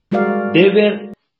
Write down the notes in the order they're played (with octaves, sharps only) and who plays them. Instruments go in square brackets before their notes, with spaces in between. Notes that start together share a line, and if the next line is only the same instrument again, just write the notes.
[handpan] G3 G#3 F#4 A#4 D5 F5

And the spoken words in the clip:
Deber,